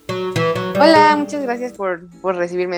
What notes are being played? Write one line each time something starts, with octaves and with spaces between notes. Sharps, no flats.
F#3
E3
F#3
G3
G#3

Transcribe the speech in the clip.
Hola, muchas gracias por, por recibirme.